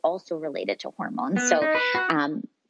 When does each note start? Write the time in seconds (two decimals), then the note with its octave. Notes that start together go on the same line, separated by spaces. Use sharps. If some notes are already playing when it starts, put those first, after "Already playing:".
1.36 B3
1.62 D#4
1.75 B4
1.95 F#4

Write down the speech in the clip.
also related to hormones. So. Um,